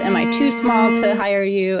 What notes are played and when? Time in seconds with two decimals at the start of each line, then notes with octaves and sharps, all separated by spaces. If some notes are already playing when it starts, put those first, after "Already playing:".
Already playing: A#3
0.61 A#3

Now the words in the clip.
Am I too small to hire you?